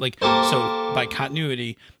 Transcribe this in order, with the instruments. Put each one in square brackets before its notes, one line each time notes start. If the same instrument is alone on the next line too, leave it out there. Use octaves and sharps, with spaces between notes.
[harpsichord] A#3 G4 A4 C5